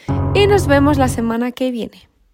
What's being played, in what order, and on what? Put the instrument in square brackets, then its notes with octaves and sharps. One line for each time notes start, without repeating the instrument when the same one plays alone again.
[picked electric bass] D#1 F#2 C#3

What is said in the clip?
y nos vemos la semana que viene.